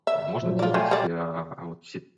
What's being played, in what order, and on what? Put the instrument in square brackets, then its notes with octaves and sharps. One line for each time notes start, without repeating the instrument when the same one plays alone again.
[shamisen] E5
[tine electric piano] A#2 F3 F#3
[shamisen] F4 D5
[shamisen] A3 [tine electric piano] G5 G#5 C6
[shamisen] G3 D5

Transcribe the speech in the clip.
Можно делать вот все